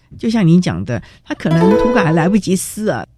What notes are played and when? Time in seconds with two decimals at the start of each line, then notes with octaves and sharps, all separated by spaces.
1.51 E4
1.61 A4
1.71 B4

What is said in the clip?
就像你讲的，他可能涂改还来不及撕啊。